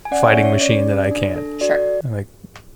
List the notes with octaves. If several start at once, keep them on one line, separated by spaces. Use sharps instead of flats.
G#5
C#4 D5 F#5
C#5 E5
C#4
C#5
C#4 D5
G#4
D4
A4
F#4 D5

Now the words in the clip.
fighting machine that I can. Sure. I'm like